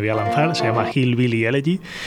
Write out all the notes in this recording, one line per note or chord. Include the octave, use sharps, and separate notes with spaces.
F4 G#4 C5 D5
A#3
D4
F3 A3 B3 C#4
E3 A#3 B3 D#4